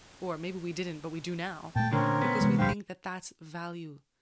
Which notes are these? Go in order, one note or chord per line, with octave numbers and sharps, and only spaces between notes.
A#2 A3 G5 A5
D3 C4 C#4 A#4
B3
C3 E3 G#3
D1 A#1 D3 G3 C5 F5 G5